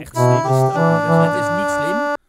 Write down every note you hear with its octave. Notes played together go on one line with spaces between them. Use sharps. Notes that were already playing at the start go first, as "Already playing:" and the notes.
B2 E4
C3 G4
E3 D4
E3